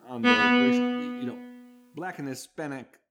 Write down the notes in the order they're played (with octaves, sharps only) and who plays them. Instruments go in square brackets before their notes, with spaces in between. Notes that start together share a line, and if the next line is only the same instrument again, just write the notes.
[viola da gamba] B3